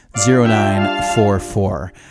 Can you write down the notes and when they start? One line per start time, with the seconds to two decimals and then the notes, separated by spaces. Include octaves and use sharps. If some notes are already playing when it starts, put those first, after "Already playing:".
0.14 G3 D4 F4 D5 F5
0.45 E5 G5
0.75 F5 A5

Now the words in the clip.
0944.